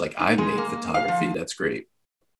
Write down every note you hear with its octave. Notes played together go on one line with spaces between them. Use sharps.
D#4
G#3
A#3
F5
F3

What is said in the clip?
Like I've made photography that's great.